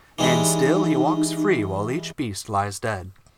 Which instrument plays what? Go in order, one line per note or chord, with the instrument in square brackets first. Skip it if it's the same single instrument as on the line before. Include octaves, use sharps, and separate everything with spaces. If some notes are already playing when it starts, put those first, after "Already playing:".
[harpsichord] E3 G3 G#3 [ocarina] D#4